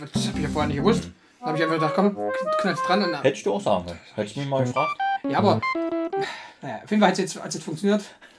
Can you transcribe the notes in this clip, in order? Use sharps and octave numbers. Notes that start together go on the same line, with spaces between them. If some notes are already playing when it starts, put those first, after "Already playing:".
C3 G3 A3 A#3
B1 F#2 G3 C4
C#2 F#2 G#3 B3
G#1 D3 A3 C4
B3
C#5
C#5
G#3
G#2
C5
D#5
D6
C5
C5
B2
D6
G5
C#4
A2
C6
E4
E4
G4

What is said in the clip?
Das habe ich ja vorher nicht gewusst. Mhm. Dann habe ich einfach gedacht, komm, knallst dran. Und, Hättest du auch sagen können. Hättest du mich mal gefragt. Ja, aber naja, auf jeden Fall hat es jetzt, jetzt funktioniert.